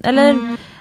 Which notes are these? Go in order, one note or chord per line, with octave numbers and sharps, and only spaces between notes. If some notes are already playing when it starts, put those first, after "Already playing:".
A#3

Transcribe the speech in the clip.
eller